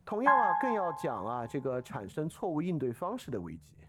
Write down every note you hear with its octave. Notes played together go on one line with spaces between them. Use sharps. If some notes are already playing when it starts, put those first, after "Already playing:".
G#5 A5 C6 G#6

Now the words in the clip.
同样啊，更要讲啊这个产生错误应对方式的危机。